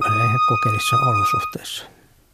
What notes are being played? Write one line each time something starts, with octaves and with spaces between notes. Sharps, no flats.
D#6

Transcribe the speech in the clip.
kokeellisissa olosuhteissa.